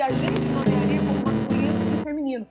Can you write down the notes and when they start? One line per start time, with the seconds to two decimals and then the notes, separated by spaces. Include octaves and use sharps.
0.10 D#2 C3
0.66 E2 D3 G3 G#3
1.26 C#2 A2
1.50 F#2 A2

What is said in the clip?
a gente nomearia como masculino e feminino.